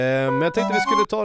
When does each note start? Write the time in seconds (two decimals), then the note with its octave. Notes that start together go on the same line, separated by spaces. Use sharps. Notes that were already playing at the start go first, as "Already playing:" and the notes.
0.28 B4
0.56 G3 E5
0.71 F#5
0.86 C#4 C6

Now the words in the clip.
men jag tänkte vi skulle ta